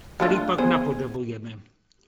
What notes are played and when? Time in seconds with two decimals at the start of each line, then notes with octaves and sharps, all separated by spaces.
0.20 A3 D4 F4
0.58 B3 G#4 C5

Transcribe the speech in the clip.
který pak napodobujeme.